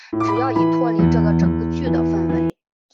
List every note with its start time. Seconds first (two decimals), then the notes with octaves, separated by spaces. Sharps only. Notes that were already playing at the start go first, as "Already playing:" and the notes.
0.13 A2
0.20 D6
0.28 B5
0.36 D6
0.56 E3 B5
0.99 E2
1.42 E2
1.86 E3
2.29 E3